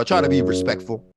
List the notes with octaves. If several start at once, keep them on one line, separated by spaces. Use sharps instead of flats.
F#2